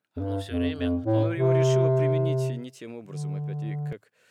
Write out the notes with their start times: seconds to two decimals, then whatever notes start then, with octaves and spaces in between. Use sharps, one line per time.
0.16 F2
0.20 G2
0.48 F2
0.76 F2
1.05 A2
1.34 C3
3.05 D3